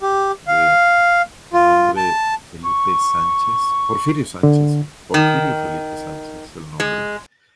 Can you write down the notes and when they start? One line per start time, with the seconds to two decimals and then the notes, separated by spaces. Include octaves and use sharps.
0.02 G4
0.47 F5
1.53 F4
1.97 A5
2.65 C#6
4.43 D3
5.14 D#3
6.80 G#3